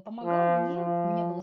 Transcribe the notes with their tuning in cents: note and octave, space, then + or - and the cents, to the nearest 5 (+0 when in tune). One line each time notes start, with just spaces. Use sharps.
F3 -25
F3 -20